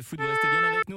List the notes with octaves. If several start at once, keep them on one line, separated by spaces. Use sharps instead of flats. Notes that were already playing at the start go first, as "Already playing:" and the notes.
A4